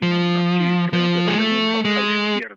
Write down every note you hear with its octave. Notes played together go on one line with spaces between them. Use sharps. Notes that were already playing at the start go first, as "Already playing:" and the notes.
F3
F3
G#3
A3
G#3